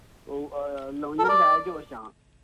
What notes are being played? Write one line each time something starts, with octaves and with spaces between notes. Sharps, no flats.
A4
A#4
D5